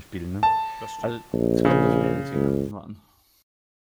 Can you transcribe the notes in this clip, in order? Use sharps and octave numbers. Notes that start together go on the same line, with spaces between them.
A5
A#1
C#3
C#2